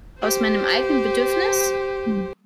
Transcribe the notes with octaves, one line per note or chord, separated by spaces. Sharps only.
G4 C5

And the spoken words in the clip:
aus meinem eigenen Bedürfnis mhm.